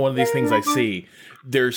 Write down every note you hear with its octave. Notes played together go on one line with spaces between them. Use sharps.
A#4 F5
D4
B5
D4
D6